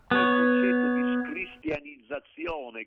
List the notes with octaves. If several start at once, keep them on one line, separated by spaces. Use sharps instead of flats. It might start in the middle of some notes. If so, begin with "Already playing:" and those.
B3 C#5